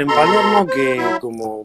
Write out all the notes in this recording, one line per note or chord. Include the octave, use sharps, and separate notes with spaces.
B2 A4 A#5 C6
C5
F#3 E4 E5